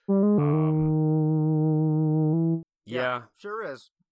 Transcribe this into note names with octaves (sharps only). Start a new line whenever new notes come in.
G3
G#3
D3
D#3
E3